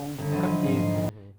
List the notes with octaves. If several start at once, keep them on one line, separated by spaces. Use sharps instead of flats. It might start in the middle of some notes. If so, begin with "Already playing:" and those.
G1
E3 F#3 D4 C5 D#5
F3
G#2 D#5
C7
A#1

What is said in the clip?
onde nunca teve. Uhum.